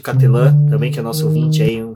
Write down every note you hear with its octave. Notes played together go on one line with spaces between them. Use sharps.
C3
D3
D#3